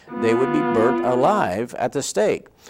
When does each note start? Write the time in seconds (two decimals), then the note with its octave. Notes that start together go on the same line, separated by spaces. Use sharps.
0.12 B3 F4